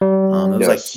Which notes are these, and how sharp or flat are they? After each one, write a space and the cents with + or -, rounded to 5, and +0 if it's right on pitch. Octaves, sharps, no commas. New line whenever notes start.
G3 -35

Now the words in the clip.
Um, it was yes.